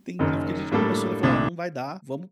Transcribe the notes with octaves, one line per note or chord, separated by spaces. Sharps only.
F#1 F#2 D#3
A2 G3 A#3 D4 A4
C2 A#2 A3 D4